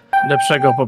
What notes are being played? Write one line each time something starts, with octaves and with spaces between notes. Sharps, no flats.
G5